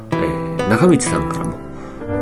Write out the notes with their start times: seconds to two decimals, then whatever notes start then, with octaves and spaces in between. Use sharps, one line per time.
0.12 E3
0.59 B3
1.06 E3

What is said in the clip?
え中道さんからも、